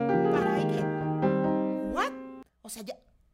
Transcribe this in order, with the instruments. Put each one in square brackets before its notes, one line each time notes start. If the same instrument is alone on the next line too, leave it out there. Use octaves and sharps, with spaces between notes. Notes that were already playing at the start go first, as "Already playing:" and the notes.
Already playing: [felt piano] C#3 [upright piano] A#3
[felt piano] F3 [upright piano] G4
[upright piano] G#4
[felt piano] G#3
[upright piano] G4
[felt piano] D#3
D#3
D#3
[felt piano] G3 [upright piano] C4
[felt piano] D#4